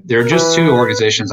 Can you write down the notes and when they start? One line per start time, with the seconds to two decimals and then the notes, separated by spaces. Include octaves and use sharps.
0.20 A#4
0.31 E3 B4